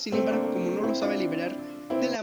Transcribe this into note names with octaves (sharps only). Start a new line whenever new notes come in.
A3 C4
A#3 D4
C4 E4
D4 F4
C4 E4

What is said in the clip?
sin embargo, como no lo sabe liberar de la